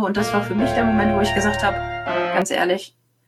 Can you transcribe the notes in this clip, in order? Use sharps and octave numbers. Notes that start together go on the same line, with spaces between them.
A#2 A3 A#3
D1 A3 F4 C#5 E5 G5
A#5
F5
F3 E5 F5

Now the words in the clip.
Und das war für mich der Moment, wo ich gesagt habe, ganz ehrlich,